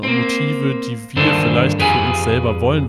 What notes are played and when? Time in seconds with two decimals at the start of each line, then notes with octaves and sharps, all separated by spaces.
0.03 A#3 C4
1.16 G2 D#3 D4 A4 C5
1.79 F2 G4 G#4 B4 G#5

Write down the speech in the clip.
und Motive, die wir vielleicht für uns selber wollen